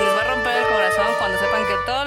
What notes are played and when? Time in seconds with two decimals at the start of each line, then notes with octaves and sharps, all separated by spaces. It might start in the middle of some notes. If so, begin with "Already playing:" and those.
Already playing: A4 D5
0.54 A4 D#5
0.97 A#4 D5
1.40 B4